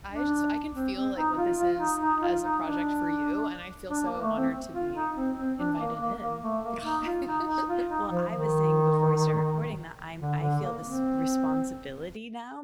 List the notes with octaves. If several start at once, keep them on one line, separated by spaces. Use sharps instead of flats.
D4
C4
C4
D#4
F4
F4
D#4
D#4
F4
D#4
D4
D4
A#3
A3
C4
F4
D#4
C4
C4
D4
A#3
A#3
A#3
A3
A#3
D#4
F4
D#4
D#4
F4
D#4
F3
D#3
D3
D3
A#3
C4